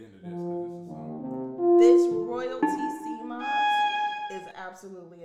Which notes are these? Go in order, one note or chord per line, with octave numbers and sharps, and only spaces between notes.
F3
D#2
C3
F4
A4
D#4
G#5